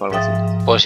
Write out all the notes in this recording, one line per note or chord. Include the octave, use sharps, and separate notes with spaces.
G#2 F3 E5 G5 D#6 A6